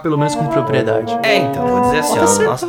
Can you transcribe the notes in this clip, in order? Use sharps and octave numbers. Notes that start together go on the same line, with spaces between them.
D4
A#3
E4
A2
A2
A#3
C#3
B3
D4
A#4
D3